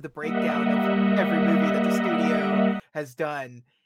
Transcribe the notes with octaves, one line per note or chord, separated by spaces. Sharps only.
G3 A#3 D#5 E5 F#5